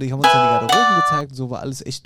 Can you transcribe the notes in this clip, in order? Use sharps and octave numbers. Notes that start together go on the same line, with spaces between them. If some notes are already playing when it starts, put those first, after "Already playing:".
B4 E5 G#5
D5 F#5